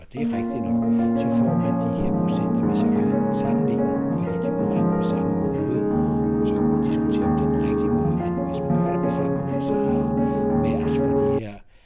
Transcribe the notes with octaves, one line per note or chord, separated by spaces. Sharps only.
A#3
F4
C#4
A#2
A#3
F4
C#4
A#2
F3
C#4
A#3
G#2
F3
C#4
A#3
G#2
A#3
C#3
C#4
C#3
A#3
C#3
C#4
C#3
F3
A#4
C#4
G#2
F3
A#4
C#4
G#2
C#3
D#4
G#3
D#2
C#3
D#4
G#3
D#2
C#3
D#4
G#3
D#2
C#3
D#4
G#3
D#2
F3
F4
C#4
C#3
F3
F4
C#4
C#3
C#3
C#4
G#3
D#2
C#3
C#4
G#3
D#2
G#3
C#3
C#4
C#3